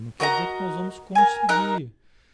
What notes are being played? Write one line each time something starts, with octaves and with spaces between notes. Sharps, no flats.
F#4 A#4 D#5 A#5
A#4 G#5
D#4 A#4 F#6